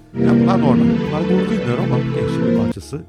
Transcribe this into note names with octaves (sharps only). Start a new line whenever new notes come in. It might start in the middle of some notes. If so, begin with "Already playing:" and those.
F2 C3 E3 G3 A#3 A#4
D#2 D3 F#3 A3 A4 B4
A4 B4
C3 E3 A3 A4 B4
A4 B4
G#2 F3 A#3 A#4 C5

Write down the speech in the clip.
Yani bunlar normal. Bunlar gurur duymuyorum ama gençliğin bir parçası.